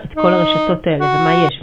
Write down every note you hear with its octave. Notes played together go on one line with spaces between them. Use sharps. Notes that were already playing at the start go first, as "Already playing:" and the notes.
D#4
F#4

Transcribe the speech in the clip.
את כל הרשתות האלה, ומה יש,